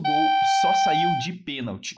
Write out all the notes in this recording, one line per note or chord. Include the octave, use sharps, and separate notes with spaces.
G5